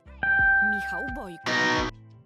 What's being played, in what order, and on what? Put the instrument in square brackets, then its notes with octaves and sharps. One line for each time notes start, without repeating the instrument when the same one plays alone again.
[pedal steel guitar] G5
[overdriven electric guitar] B2 D#4